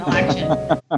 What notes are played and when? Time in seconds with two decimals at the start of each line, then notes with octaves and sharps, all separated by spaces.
0.14 C#2 B2 F#3 B3 C#5
0.42 D#5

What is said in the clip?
election.